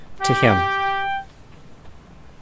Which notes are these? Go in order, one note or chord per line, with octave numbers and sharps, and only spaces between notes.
G4 G5